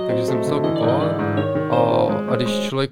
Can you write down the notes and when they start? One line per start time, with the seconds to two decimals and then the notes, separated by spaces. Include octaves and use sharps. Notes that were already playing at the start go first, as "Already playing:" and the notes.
Already playing: F#3 D#5
0.09 C4
0.28 A3
0.46 D3
0.64 E3 D#5
0.76 D5
0.83 G#2
0.88 D#5
1.00 E3 D5
1.19 G#2
1.37 D#3 C#5
1.55 D#3
1.73 C4 C5
1.91 F4
2.09 G#3
2.28 G#3
2.46 G#3